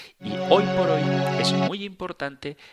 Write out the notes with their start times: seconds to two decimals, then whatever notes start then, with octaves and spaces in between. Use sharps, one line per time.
0.18 C#3 F#3 C#5 F#5
0.99 E5 G#5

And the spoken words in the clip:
Y hoy por hoy es muy importante